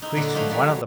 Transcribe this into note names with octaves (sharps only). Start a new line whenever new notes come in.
D#4 E4
A#2 D3 F#3
F3 F#3 A3 A#3 D#4 F4
E3 F#3 G3 A3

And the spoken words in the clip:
question. One of the